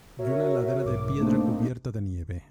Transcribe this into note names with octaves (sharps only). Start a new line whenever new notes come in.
F#4 A#4 C#5 E5
B1 G#2 D6
A3 A#3 C4 D4 D#4